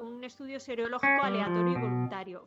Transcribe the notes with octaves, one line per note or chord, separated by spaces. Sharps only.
C#4
G3
F3
B2